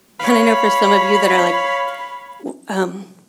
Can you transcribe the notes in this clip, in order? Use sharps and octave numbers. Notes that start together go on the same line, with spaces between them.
C#5 F5 B5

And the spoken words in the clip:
And I know for some of you that are like, um,